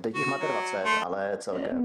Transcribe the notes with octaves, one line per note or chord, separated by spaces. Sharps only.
F#4
F#3
A3 C6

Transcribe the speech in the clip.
Teď jich máte 20, ale celkem.